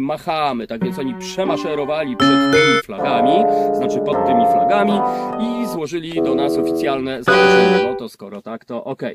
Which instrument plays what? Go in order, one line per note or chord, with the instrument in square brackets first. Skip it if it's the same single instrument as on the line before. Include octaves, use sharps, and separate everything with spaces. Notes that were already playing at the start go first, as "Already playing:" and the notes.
[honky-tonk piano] F#3
D4 G4 C6
[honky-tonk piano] C#3 [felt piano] C#4 [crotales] E6 A6
[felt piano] A#4 [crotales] F#6 C7 C#7
[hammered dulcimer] D3 F3 G3 G#3
F#2 F3 A4
E3 G3 B3
D#5
[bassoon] E2
[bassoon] G2 [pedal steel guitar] F#3 D#6 F#6 [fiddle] G4 B4